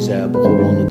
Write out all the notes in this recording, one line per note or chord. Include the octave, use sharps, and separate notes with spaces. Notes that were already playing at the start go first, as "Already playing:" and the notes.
Already playing: B2 G#3
B4
G2 D#3 G#3 C5